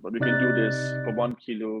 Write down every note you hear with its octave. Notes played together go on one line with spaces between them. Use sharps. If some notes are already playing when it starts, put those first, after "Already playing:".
C3 D#4 D5 D#5 F#6 A6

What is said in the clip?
But we can do this for one kilo.